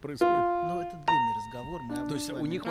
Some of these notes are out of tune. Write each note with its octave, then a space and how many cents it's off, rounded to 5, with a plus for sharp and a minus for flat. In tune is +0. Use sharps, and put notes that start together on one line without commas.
F4 +0
A#5 -20
D4 +5